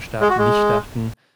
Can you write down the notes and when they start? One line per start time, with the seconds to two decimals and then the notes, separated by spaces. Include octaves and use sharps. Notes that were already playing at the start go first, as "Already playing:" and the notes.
0.21 G#3
0.30 F#4
0.39 G#3